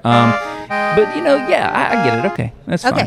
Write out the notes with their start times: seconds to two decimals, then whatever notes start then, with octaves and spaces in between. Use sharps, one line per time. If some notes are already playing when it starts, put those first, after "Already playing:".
0.11 G#3 D5 F5
0.41 D#4 G#4
0.70 G#3 D#5 G5
1.00 D4 G4
1.30 G#3
1.60 D4 G4
1.88 A#3 F5 G#5
2.18 F4 G#4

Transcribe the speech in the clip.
Um, but you know, yeah, I, I, get it. Okay, that's okay.